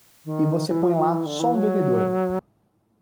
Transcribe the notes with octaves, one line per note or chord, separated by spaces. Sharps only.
D#3
E3
F3
F3
E3
D3
E3
F#3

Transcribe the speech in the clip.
e você põe lá só um vendedor.